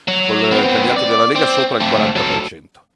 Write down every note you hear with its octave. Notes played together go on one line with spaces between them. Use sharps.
F#3
B3 C4
D5
C4
A3 C4
F#3 A4